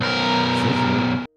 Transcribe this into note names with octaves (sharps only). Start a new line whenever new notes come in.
B1 A#4